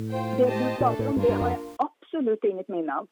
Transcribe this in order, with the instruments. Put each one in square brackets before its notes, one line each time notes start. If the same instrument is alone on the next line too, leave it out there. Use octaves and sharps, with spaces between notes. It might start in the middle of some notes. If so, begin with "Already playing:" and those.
Already playing: [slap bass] A2
[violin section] F4 C5 G5
G4 C5 D#5 A5
[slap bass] A#2 [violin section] A3 D4 A4
[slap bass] A2
[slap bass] G2 [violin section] A#3 D4 F4 A#4
[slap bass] G2
F2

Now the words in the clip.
Det du pratar om det har jag absolut inget minne av.